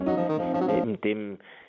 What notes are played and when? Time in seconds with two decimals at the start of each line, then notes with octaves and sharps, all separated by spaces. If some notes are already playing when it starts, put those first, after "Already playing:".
0.01 C#4
0.06 F#3 D#4
0.17 F3
0.29 D#3
0.39 F3 C4
0.54 F3 C#4
0.61 F#3
0.68 F3